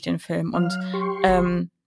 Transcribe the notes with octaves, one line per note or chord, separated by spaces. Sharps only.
F#3 F5 F6
G4 C6 C#6
G1